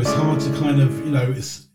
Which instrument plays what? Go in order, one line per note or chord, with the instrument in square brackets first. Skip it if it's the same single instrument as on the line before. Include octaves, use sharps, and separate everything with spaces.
[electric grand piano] G#3 A3 C#4 [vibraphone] E4 [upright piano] D5 D6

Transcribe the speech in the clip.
it's hard to kind of, you know, it's